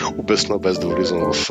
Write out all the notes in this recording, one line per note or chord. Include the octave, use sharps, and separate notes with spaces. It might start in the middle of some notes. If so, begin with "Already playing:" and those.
Already playing: F1 D#2 D3 E5
F1 D#2 D3
F1 D#2 D3 D5
C5
B4
F1 D3 C5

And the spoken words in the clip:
обясна без да влизам в,